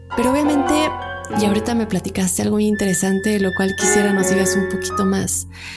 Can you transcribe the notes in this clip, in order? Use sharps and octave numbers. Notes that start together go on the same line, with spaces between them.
C5 C#5 A#5 B5 F6
B3 F4 B4 C5 F#5 G5
F#5 B5 C#6 F#6
C#5 G6
A2 A3 C#5 G#5
A6
G#3 F#4 G#4
F#3 C#4
D#6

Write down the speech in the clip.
Pero obviamente, y ahorita me platicaste algo muy interesante, de lo cual quisiera nos digas un poquito más.